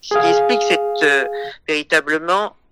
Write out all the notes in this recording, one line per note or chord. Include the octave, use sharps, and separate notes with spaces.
G#4 F5